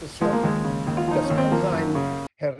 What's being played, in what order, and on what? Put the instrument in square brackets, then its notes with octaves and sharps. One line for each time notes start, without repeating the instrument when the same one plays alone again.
[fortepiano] F3 G#3
A#3
D#2 G#3
C#3
D#2
F4
F3 D#4
C#4
D#2
C4
F3 A#3
F#2
C#3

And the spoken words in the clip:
das ja, das kann sein, Herr